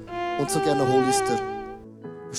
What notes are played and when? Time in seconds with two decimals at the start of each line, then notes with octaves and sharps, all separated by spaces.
0.11 F4
0.50 G4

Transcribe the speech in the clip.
Und so gerne Hollister. Was